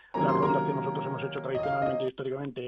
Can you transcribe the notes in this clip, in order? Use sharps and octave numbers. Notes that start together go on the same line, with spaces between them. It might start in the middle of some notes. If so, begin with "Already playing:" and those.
C3 D#3 F#3 A#3 C#4 A#5
C6
A#4 A#5
D#5
F5
D#5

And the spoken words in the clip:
las rondas que nosotros hemos hecho tradicionalmente y históricamente